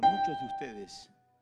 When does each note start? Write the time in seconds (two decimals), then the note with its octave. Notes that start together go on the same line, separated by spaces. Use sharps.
0.03 G5